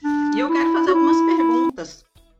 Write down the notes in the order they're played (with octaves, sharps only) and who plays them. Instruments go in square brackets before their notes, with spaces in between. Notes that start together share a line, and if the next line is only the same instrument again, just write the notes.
[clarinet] D4
E4
F#4
E4
E4